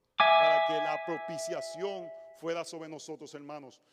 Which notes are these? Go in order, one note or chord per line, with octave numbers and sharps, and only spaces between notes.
E5 G#5 D6